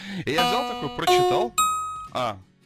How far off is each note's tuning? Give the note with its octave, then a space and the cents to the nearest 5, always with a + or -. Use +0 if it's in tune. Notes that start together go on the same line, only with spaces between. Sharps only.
B3 -20
F#4 -40
D#6 +25